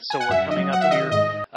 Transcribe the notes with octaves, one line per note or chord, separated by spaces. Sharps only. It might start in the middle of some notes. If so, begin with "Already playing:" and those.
G#5
F#5
F#2 E5
D#5
F#3
F#5
D#3 E5
D#5
G#2 D#5